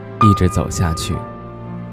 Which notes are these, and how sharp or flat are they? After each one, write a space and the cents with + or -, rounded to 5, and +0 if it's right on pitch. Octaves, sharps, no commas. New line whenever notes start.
D#6 -40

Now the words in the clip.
一直走下去？